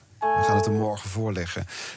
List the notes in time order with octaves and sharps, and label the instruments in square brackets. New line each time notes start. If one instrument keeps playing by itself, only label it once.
[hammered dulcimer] A3 [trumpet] G#5